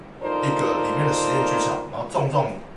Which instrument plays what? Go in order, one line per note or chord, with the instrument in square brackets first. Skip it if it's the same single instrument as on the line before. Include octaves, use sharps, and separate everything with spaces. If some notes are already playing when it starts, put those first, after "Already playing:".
[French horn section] D#4 F4 A4 A#4 C5 D5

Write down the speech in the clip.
一个里面的实验剧场，然后壮壮